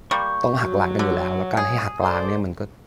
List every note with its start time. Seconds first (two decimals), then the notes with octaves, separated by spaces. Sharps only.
0.11 G3 A#3 C#6 G6
0.61 F#3
0.99 D3
1.57 G#4
2.03 A4 C5 D5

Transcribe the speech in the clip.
ต้องหักล้างกันอยู่แล้ว แล้วการให้หักล้างเนี่ยมันก็